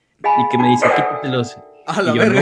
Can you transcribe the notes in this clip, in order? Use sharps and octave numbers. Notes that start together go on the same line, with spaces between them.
G#4 D#5 F5 G5 G#5 B5
D4 D#4 F#4 G5 A5
A4 A#4 D5 E5 F#5 G5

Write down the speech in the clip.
Y que me dice, quítatelos. A la y yo, verga.